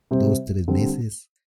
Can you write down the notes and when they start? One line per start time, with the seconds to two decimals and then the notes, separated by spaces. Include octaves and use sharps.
0.11 C3 G3 C4 G4 C5
0.68 D3 G3 C4 G4